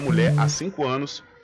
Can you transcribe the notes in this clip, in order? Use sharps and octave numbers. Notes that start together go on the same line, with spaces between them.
E3
D3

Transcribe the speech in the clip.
mulher há cinco anos